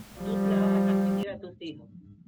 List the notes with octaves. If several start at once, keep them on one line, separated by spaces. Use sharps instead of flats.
F3 G3